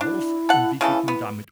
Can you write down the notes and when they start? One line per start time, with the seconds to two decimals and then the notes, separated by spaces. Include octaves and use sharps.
0.01 D4 E4
0.49 A4 F#5
0.81 C#3 E3 E4 A4
1.08 B3